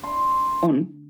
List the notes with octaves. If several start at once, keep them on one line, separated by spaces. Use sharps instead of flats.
C6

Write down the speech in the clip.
on